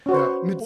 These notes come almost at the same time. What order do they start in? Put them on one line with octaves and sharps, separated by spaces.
C#4 F#4 C5 B4